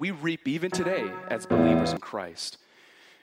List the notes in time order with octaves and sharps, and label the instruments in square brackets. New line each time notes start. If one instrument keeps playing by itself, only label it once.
[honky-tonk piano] F#3
[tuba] E2 [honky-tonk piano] A2 F4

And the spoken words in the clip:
we reap even today as believers in Christ.